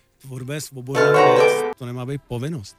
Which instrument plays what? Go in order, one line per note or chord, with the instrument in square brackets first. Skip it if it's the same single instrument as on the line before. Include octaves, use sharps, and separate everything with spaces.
[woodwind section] B2 D3 [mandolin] A3 A5 F6
[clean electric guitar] G3 D#4 C5 [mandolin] C#5 F#5 A#5
[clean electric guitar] G#3 B3 A4 [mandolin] G5 G#5 D6